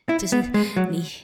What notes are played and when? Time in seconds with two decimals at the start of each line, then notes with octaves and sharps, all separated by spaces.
0.09 E4
0.32 B3
0.54 G#3
0.77 F#3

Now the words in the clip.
就是你